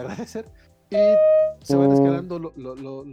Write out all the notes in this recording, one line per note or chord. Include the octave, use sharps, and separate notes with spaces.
D#5
C#3